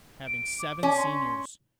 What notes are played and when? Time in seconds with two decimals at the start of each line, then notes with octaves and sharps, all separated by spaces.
0.27 D7
0.59 D6
0.83 C#4 D6
0.97 C6
1.16 C6